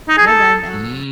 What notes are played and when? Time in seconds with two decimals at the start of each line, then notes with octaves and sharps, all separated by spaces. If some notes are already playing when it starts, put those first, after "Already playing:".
0.08 D#4
0.18 G#4
0.27 A4